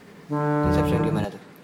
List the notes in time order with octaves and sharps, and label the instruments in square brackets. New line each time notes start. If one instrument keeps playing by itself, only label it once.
[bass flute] D3
[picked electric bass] G#1 E2 F#3
G#2 D#3 E3